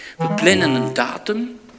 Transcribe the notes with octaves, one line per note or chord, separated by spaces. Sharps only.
E3
G#3
A3
G2
C3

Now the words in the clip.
We plannen een datum,